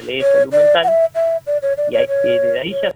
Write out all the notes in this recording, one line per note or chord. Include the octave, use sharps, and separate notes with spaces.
C#5
D5
F#5
E5
E5
D5
C#5
D5
C#5
C#5
C#5